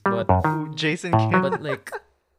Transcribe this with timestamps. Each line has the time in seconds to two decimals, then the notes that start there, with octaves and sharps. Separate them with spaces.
0.06 G3
0.29 F#2
0.44 D#3
1.13 A2
1.34 F#3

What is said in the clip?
But Ooh, Jason came. but like